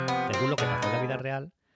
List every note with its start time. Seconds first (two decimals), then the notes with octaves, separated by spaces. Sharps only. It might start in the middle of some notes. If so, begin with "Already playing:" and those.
Already playing: C3 F3
0.08 B3
0.33 C4
0.58 B2 G#3 D4
0.82 D#4